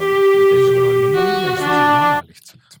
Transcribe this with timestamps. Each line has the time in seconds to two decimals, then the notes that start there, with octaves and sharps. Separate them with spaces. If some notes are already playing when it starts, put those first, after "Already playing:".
Already playing: G4
1.15 F#4
1.62 D4